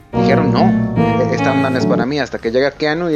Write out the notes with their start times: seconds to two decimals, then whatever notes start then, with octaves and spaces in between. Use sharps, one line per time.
0.13 B1 A#2 F#3 A#3
0.55 A3
0.96 A2 E3 A3 A#3
1.38 C#4
1.80 D3 F#3 A3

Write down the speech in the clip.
dijeron no, eh, eh, esta onda no es para mí hasta que llega Keanu y